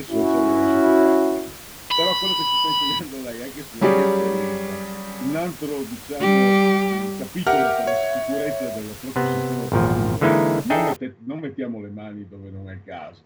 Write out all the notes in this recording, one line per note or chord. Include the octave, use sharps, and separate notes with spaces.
C#4 E4 F#4
B5
F#3 G3 C#4 G4 G#4 D5
G3 G4
G4 A#4 E5 F#5 F6
C#5
C3 B3
G#1 E2 A#2 F3
D3 E3 G#3 A#3 D#4 E4
D4 D#4 G#4 A4 E5 G5